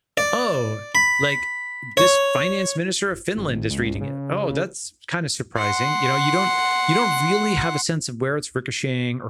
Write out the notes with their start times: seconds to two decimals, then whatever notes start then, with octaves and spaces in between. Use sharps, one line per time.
0.17 D5
0.95 B5
1.97 C#5
3.37 G#1
3.70 C#2
4.01 C#3
5.58 F#5 C6